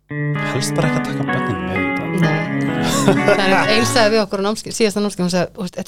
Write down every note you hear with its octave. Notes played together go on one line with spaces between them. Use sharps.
D3
G#3 D4 G#4
D3
G#3 B3 D4
C#3
F#3 B3 F#4 C#5
F#3
C#4 G#4
E3
G#3 D4 G#4
C#3
E3 G#3 B3
C#3
G#3 D4 F#4
C#4
F#4 C#5
C#4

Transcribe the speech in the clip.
helst bara ekki að taka bönnin með í það. Nei, það er eins að við okkur á námskeið, síðasta námskeið, hún sagði, "Þú veist, þetta